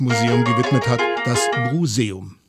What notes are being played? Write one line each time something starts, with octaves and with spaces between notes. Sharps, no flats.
A#3 A#4
F4 G#4 A#4
A#3 C#5
F4 G#4 C#5
A#3 A#4
F4 G#4
A#3
F4 G#4
A#3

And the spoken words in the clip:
Museum gewidmet hat, das Bruseum.